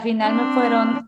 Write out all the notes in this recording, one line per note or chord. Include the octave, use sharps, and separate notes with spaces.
C4 D4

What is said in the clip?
final me fueron